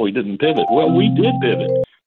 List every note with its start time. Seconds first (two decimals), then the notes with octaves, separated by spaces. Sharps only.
0.44 F5
0.57 G5
0.68 F5
0.85 C3 F3 C4
1.25 G5
1.52 C5
1.61 A#4
1.69 C5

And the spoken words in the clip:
we didn't pivot. Well, we did pivot.